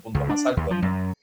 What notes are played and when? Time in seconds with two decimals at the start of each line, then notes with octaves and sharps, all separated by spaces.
0.15 C#2
0.29 D4
0.57 D#2
0.71 F3
0.82 F#2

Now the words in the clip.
punto más alto, ¿no?